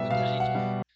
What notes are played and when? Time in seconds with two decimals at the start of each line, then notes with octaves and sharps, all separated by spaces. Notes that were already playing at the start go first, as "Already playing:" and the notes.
Already playing: B2 G3 B3 E5
0.10 B2 F5
0.40 F#5
0.55 G3 B3